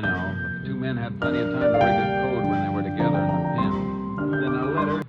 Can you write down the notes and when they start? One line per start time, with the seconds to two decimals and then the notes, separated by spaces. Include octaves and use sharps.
0.03 C3 F3 A#3 G6
0.62 D2 C3 G3
1.21 F3 D4 A#4 D5 F6
1.61 D5
1.74 F5
1.81 D2 C3 G3 A#3 G4 G5
2.40 D3 F3 D4
2.99 D3 F3 C4 F4 D5 A#5
3.14 G5
3.29 A#5
3.45 A#5
3.58 C2 A#2 G3 C4 C6
4.18 D3 A#3 D4 G4 F6
4.33 G6
4.47 D6
4.63 D6
4.77 G3 D4 A#4 C6